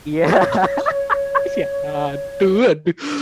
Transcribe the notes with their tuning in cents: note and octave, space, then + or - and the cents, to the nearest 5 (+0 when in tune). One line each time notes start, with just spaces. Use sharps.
C#5 +5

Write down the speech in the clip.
Iya. Ya, aduh, aduh,